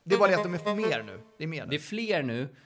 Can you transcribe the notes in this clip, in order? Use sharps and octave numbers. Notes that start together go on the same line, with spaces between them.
A#3
G3
G#3
G#3
A3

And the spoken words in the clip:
Det är bara det att de är mer nu. Det är mer nu. Det är fler nu